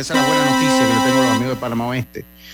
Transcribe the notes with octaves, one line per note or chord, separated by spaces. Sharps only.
C4 B5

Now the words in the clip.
Esa es la buena noticia que le tengo a los amigos de Panamá Oeste.